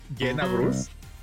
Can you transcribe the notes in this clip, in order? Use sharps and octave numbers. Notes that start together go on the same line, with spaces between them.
B2
F#3
C2